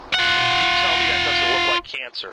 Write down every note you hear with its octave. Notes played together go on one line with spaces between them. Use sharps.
F4 F#5